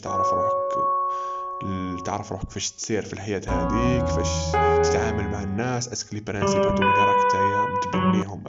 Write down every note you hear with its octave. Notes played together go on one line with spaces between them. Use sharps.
F#4 C#5
A#1 F3 B3 C#4 C#5
E2 D#3 G#5
G#4 F#5 G5
G3
B4
F#3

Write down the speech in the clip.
تعرف روحك تعرف روحك كيفاش تسير في الحياة هذيك كيفاش تتعامل مع الناس est-ce que les principes هادوما اللي راك نتايا متبنيهم